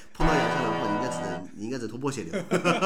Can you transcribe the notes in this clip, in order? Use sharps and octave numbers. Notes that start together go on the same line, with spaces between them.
E2 B2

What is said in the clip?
碰到洋枪洋炮，你应该只能你应该只能头破血流，